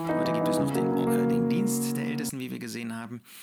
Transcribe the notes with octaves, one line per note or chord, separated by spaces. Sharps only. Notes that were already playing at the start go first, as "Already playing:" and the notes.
Already playing: E3
B3 D#4
E3
B3 D#4
C#3
F#3 A#3
C#3
A#3